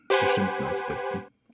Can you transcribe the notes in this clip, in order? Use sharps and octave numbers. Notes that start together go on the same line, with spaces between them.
G4 B4 C5 F#5 G#5